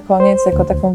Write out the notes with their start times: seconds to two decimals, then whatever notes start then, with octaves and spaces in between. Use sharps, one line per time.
0.20 C5
0.53 D2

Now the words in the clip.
koniec, jako taką